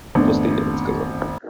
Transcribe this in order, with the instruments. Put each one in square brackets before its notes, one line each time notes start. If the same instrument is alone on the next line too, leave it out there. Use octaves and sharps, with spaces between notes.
[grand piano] G#1 F2 [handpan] A3 B3 D4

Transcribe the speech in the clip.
в пустыне, он сказал.